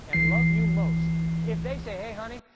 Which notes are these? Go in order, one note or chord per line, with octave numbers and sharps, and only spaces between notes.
C2 E3 C7